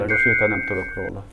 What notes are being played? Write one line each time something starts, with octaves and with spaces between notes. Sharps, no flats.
F#6 G6 C7 C#7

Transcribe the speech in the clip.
Én most nem tudok róla.